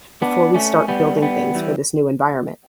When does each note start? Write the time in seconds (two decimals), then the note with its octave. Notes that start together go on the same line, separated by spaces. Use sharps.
0.22 B3 D4
0.55 A3 C#4
0.88 G3 B3
1.17 A3
1.22 G3 B3
1.55 E3 G3